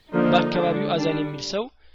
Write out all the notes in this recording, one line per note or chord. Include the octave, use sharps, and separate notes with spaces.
D3 F3 A#3 D4 D#4
D3 G#3 D4
G3 D4